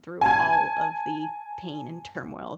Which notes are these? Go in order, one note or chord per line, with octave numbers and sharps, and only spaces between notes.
G#5 A5 G#6